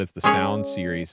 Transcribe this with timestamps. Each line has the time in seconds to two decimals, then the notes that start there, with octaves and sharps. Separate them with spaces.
0.24 G#3 C#4 G#4 C#5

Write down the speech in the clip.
is the Sound series